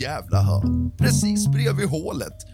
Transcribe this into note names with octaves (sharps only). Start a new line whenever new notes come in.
G2
E1 B3
F1 C#3 G3 A#3
G#3
C#3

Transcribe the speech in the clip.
jävla hö precis bredvid hålet